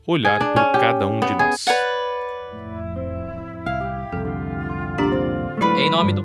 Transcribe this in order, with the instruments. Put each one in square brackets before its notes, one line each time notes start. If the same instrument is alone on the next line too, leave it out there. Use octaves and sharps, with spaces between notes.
[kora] G#4
D4
C#4
G4
B3
G#4
[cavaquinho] B4 C#5 D5 F#5
[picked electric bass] C2 [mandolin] F5
[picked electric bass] C2 F2 [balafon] A4
[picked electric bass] C2 F2 A#2 [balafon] D4 G4 A#5 [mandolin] D5
[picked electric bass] F#3 G#3 [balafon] E4 [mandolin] B4 D5